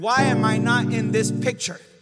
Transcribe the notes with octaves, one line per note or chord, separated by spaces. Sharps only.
A#2 C#3 G3 A#3 D4 F#4